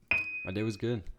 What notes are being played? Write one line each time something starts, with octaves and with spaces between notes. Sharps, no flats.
D#7